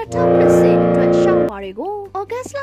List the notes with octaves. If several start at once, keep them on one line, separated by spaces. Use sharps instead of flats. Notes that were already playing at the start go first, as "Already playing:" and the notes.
F2 A#2